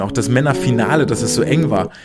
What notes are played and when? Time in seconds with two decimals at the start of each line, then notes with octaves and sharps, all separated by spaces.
0.07 C#3
0.29 C#3
0.50 F#3
0.72 A3
0.94 D#2
1.15 B3
1.35 D#3
1.57 G#3